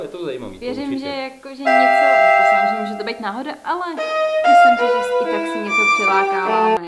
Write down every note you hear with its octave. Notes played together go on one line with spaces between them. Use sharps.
G4 E5 F5
D#5
F5
B4
E4
D6
G4
A3